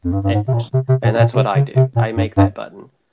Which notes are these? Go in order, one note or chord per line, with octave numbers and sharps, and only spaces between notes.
F2
G2
G2
G#2
C3
A#2
C3
C3
A#2
A#2
C3
C#3
C3
A#2
G2
G2